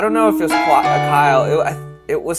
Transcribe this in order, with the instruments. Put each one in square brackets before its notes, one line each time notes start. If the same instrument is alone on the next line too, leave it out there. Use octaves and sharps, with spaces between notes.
[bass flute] D#4
[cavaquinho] E4 F5 G#5
[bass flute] D3 [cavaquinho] F#4 D5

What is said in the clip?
don't know if it was uh, Kyle. It, it was